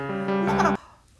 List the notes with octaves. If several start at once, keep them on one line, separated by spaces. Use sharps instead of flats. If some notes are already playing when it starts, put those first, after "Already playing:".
Already playing: C#3
G3
G3
C#2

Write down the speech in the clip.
だから